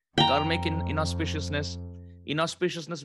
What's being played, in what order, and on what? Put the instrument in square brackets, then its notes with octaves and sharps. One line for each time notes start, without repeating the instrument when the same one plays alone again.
[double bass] F2 [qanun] G5 A#5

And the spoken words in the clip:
karmic in, inauspiciousness, inauspiciousness